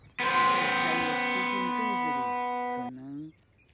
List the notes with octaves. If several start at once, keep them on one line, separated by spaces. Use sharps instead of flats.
B3 C5